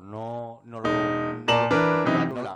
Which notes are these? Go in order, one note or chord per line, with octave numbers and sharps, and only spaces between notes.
E1 D#4
A#2 D5 A5 A#5 E7 F#7
E3 D4 A#4 B4
F#2 C3 E3 D#4